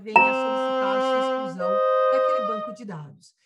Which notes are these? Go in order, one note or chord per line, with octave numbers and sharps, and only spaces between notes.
C4 A#5
C5 D#5